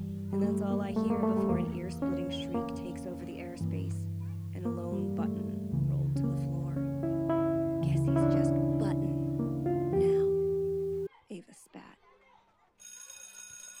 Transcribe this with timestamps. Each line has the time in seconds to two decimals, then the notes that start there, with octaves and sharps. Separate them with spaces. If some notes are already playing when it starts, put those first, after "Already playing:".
Already playing: G2 E3 G3
0.33 G3
0.44 A3
0.71 A#3
0.96 A3
1.10 A#3
1.23 A3
1.37 G3
1.49 E2 E3 A#3
2.02 C#4
2.55 A#3
3.60 G2 E3
4.65 A#3
4.92 G3
5.19 A3
5.71 C#2 C#3 E3
6.16 C#4
6.24 A#3
6.77 C#4
7.03 E4
7.29 E4
7.81 D2 C#3 E3
7.95 E4
8.08 C#4
8.16 E4
8.21 D4
8.35 C#4
9.39 A#3
9.66 F4
9.92 E2 E3 G4